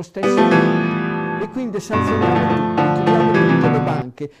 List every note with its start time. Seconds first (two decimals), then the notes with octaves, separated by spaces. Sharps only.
0.23 G3 B3
0.37 F3 A3
0.51 E3 G3
1.93 G2 B2
2.07 G2 B2
2.21 D3 F3
2.35 F3 A3
2.50 F3 A3
2.77 D3 F3
3.06 F3 A3
3.20 F3 A3
3.34 E3 G3
3.49 C3 E3
3.62 B2 D3